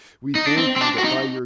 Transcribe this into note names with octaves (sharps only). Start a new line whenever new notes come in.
D#4
D4
C4
C4
D4
F#4
D#4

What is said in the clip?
we thank you that by your